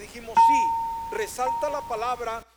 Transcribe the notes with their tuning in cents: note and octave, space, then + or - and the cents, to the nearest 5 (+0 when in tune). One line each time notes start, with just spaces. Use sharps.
A#5 -35
A#5 -5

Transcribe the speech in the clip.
dijimos, sí, resalta la palabra